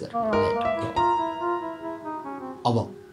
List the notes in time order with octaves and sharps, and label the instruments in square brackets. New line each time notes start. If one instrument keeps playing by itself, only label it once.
[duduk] A#3
A3
[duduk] G#3 [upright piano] A#4
[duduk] A#3
[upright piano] E5
[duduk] E4
[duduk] F4 [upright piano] A#5
[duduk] E4
F4
E4
E4
D#4
C#4
C4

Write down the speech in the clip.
गर्ने लेट गो अब